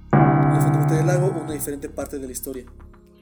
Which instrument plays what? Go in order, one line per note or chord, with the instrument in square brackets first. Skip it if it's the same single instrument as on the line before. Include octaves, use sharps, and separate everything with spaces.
[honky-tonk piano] C2 [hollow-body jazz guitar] D3